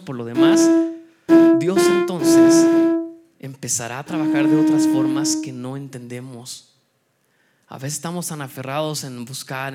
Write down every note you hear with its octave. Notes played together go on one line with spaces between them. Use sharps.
E4
E4
F4
E4
D#4